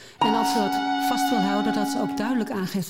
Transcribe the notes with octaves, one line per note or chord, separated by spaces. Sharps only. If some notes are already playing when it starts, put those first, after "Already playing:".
C#4 F#5 A#5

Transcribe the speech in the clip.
En als ze dat vast wil houden, dat ze ook duidelijk aangeeft...